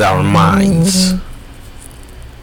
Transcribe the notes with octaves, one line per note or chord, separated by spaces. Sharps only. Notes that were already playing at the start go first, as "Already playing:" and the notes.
D3
E3
G3
E3
G3
F#3